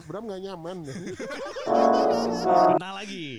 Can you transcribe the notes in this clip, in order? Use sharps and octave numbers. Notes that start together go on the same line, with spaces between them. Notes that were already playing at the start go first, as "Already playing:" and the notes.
A#2 C#3 G#3 A3 E4 F#4
A#1
F3 F#3 D#4 E4 F#4